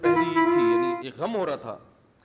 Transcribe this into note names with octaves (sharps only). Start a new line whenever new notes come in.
F4
E4
E4
F4